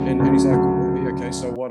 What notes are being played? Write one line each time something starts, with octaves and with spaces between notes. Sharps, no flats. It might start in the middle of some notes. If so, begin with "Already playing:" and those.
Already playing: D2 C#3 F#3
D2 C#3 F#3
D2 C#3 F#3